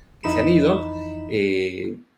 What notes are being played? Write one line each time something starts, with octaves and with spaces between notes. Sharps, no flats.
F2 E3 D#4 B5 E7